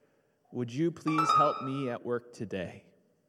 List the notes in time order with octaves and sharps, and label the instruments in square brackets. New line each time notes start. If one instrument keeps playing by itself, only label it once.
[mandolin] D6
E6
D#6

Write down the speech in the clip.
would you please help me at work today?